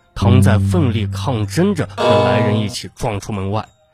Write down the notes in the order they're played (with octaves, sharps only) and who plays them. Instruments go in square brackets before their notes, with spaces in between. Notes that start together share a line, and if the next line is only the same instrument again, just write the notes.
[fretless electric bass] G2
[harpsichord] B2 G#3 A#3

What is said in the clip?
唐在奋力抗争着，和来人一起撞出门外。